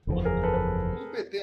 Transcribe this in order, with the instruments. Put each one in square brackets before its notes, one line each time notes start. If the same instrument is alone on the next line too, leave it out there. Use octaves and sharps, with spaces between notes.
[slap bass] F#1 E2 C3 F3
[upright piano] G#4 A#4
A4 B4
B4